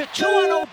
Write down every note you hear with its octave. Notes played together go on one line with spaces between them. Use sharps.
G4 D#5 F#5